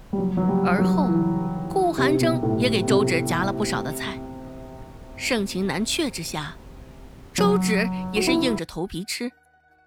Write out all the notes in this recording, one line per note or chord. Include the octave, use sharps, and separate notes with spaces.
G3
F#3
F#3
G3
F#3
E3
C3
B2
A2
C3
F#3
F#4
E4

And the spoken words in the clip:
而后，顾寒征也给周芷夹了不少的菜。盛情难却之下，周芷也是硬着头皮吃。